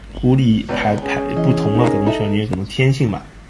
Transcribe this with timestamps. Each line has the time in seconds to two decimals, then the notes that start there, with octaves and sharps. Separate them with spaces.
0.69 C#2 B3 D5
1.01 C#4 G#4
1.36 E3 D#5
1.75 D#4 A#4
2.07 D#4 A4 E5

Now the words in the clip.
孤立排排不同的搿种小人搿种天性嘛。